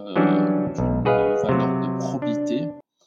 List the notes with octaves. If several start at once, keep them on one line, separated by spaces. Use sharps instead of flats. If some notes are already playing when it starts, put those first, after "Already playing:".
E3 F#3 G3 C#4 D4
B1
F#4 G#4 B4 D#5 F5
C3 F#3
D4